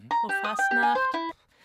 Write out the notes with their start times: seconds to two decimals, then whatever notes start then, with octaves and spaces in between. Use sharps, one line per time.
0.11 A#5
0.29 G4
0.44 D#6
0.59 G5
0.71 G4
0.83 G#5
0.95 C5
1.14 E4